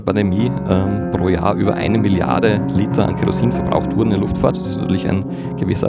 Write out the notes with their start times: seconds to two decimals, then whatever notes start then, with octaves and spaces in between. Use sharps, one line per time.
0.07 C#3
0.23 F#3
0.39 C#2
0.55 C#2
0.71 C4
0.86 F4
1.02 F3
1.17 F3
1.33 F3
1.49 C4
1.65 F4
1.81 A#2
1.96 C3
2.12 F#3
2.28 C#4
2.44 C2
2.60 C#3
2.75 F3
2.91 C#2
3.07 C#2
3.23 F#3
3.39 C4
3.54 F4
3.70 D#3
3.86 C#3
4.02 F#3
4.17 D#2
4.34 D#2
4.49 F#3
4.65 C4
4.81 F#4
4.96 C#3
5.12 C3
5.28 F3
5.44 C#2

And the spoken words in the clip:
Pandemie, ähm, pro Jahr über eine Milliarde Liter an Kerosin verbraucht wurden in der Luftfahrt. Das ist natürlich ein gewisser